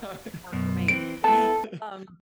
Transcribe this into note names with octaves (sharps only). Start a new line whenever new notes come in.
F#2 B2
E3 C4 D7
B3 E4 A4 A5